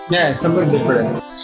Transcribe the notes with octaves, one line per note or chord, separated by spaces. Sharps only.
G3
B2 D3 D#4
B3
A3 C4 A#4
D#3 G3 F4 A#4 E5
C#3 E3 G3 A3 B3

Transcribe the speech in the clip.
yeah, something different.